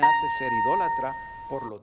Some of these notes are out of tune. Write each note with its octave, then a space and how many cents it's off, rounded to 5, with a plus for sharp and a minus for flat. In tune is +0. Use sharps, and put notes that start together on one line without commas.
A#5 -15